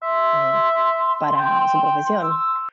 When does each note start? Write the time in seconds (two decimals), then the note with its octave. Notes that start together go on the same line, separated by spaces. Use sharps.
0.03 E5 C6
1.39 G5
2.23 E6